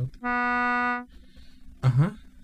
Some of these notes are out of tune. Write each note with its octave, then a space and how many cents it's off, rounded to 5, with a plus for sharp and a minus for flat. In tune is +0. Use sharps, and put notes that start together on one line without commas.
B3 -15